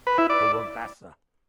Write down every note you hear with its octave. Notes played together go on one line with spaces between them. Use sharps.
B4
E4
D5